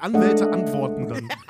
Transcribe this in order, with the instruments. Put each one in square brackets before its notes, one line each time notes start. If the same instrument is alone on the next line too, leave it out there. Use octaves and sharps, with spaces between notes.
[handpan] G#3 A3 D4 D#5 F#5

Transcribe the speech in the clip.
Anwälte antworten dann.